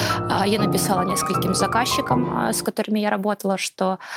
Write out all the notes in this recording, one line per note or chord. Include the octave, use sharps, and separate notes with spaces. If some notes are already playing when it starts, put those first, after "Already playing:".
Already playing: A#1 G#2 F3
E6
F#1 F2 D3 F3 D#6
D6
C#6
D#6
E1 D#2 D3 F3 E6
D#6
D6
C#6
C6
D2 D3 F3 B5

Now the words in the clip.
А, я написала нескольким заказчикам, а, с которыми я работала, что